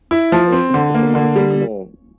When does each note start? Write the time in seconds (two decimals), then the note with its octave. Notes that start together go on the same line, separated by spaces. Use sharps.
0.11 E4
0.32 F3
0.52 C4
0.74 D3
0.94 A#3
1.15 D3
1.36 G3